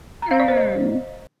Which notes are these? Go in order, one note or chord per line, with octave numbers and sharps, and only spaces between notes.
A#5
F5
D5
C5
D#5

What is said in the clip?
嗯，